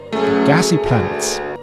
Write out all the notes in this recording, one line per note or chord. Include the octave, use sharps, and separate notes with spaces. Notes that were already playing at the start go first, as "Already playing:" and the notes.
F#2 A3 G#4
D2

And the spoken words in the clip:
叫 gassy planets，